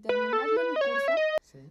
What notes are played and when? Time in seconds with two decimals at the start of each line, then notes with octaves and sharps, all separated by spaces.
0.09 B4
0.33 A4
0.57 B4
0.76 D#5
0.81 C#5
1.08 E5
1.17 D#5